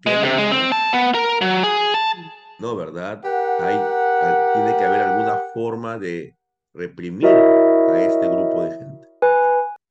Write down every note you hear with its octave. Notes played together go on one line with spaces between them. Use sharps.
G#3
C3
G#3
C4
A5
B3
A#4
F#3
G#4
A5
G4 A#4 F#5
E4 F#4 A#4 C#5 D#5 E5
B4 G#5